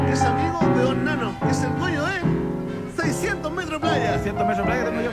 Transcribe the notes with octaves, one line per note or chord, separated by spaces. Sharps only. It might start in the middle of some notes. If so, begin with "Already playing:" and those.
Already playing: F#1 F2 C#3
G5
C2 B2 F#3
G1 F2 D3
E2 C#3 F#3
C#2 C#3 F3 G#3
A#1 G#2 E3 G#3 F5
F#5
F5
E5
F5
D#2 D#3 F#3 E5
D#5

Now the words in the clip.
que es amigo de Don Nano, que es el dueño de 600 metros playa. 300 metros playa tengo yo.